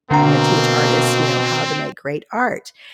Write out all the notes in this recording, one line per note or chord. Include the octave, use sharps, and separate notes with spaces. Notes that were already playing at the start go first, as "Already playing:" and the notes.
B2 D3 A#3 C4 D4 A#5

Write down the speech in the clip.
you know teach artists you know how to make great art.